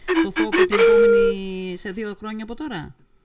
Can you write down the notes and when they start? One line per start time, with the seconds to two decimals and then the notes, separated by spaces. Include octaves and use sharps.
0.08 F#4
0.15 E4
0.37 E4
0.52 E4
0.57 F#4
0.72 G#4
0.78 A#4